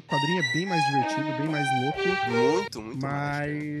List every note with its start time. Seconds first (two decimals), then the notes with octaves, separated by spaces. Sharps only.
0.11 A#5
0.41 B6
0.70 G#5
1.03 D#4
1.51 G5
1.96 G4
2.31 A#4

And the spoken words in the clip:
O quadrinho é bem mais divertido, bem mais louco. Muito, muito mais.